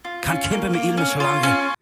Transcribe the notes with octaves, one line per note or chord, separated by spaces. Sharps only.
F4
C#4
A#3
A#3
C#4
F4
C#4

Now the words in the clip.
Kan kæmpe med ild med salange.